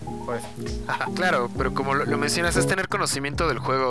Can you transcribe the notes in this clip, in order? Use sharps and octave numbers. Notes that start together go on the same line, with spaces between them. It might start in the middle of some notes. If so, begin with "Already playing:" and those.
A#2 G#3 G#5
A#5
G#5
A#2 G#3
A#2 G3
C#3 G3
A#2 G#3
C#3 G#3 B4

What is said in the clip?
Por eso. claro, pero como lo, mencionas, es tener conocimiento del juego.